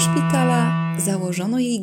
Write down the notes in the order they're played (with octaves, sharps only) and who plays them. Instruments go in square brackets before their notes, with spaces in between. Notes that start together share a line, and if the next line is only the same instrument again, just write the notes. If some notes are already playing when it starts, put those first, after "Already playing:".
Already playing: [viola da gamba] E3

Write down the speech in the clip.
szpitala założono jej